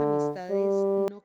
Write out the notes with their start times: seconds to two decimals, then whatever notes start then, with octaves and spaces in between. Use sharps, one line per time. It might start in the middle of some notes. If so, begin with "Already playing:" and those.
Already playing: D3
0.51 G3